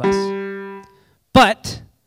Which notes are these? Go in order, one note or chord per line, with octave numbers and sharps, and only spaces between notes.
G3